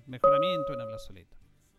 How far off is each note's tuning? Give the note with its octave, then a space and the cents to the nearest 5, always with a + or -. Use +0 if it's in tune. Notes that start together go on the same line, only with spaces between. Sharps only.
C#5 -5 D#6 +20